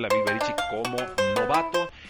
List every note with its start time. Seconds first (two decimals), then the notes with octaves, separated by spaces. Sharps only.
0.10 C5
0.27 C4
0.41 D4
0.58 F5
0.85 F#4
0.98 F#3
1.18 C5
1.36 B3
1.54 E4
1.74 C5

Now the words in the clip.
la Bill como novato.